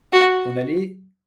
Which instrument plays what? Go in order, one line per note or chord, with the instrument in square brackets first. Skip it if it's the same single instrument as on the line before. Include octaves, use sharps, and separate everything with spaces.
[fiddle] F#4